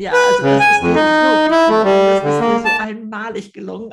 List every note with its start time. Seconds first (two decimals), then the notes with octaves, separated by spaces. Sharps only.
0.13 B4
0.42 C#3
0.60 G#5
0.81 F2
0.95 D#4
1.51 E4
1.69 A3
1.84 G3
2.23 D3
2.40 A#3
2.65 A5